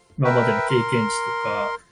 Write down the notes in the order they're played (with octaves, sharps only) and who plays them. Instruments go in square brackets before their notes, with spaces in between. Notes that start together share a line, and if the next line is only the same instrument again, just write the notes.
[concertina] A#4 B4 E5 G5
A#4 C6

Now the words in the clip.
今までの経験値とか、